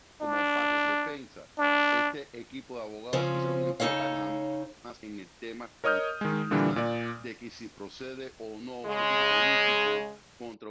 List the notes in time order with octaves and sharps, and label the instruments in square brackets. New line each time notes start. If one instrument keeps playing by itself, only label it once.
[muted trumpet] D4
D4
[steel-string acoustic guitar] C#3 F3 C4 C#4
C#3 D#4 A4 C#5 F5
[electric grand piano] A#4 C#5 D#5 D#6 F6 G6
D#3 G#3
A#2 D3 E3 G3 D4
A#2 D5
[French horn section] C#3 G#3